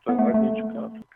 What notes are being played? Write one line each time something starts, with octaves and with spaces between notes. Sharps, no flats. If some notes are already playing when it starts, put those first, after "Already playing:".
B3
A3
A3